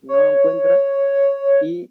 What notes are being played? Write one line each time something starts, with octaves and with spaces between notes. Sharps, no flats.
C#5